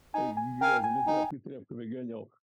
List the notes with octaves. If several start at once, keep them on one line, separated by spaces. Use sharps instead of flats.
D#4 G#5
G#5
A#4 F5 G5 G#5
G#5
D#4